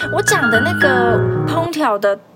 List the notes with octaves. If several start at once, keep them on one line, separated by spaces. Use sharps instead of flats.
A#1 F#6
D#3 G#6
F6
G#2 F#6
F#3 G#6
A#1
D#3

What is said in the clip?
我讲的那个烹调的